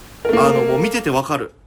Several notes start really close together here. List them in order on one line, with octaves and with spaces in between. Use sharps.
A#4 A3 A#3